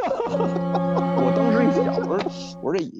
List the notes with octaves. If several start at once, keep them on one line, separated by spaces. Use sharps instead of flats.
F3 C#4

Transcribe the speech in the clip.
我当时一想，我说我说